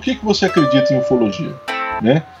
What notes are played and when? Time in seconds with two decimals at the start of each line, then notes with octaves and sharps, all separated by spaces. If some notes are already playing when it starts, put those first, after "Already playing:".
0.48 E5
0.57 D5
1.68 A3 C4 E4 A4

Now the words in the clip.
que, que você acredita em ufologia? Né?